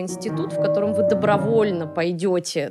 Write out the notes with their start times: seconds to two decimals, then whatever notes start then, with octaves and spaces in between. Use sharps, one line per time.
0.09 F#3 A#3
0.28 D#3
0.34 E3
0.46 G3
0.59 D#3
0.84 G2
1.08 C3
1.21 D#3
1.33 C#3
1.57 C4